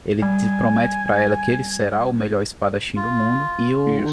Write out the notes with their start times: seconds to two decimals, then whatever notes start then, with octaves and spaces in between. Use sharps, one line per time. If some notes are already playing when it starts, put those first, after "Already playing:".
0.22 G3 G#5
2.96 F4